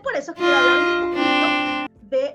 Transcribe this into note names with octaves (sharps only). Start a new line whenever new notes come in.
D4 F4 D#5
C4 D4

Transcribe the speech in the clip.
por eso quiero hablar un poquito de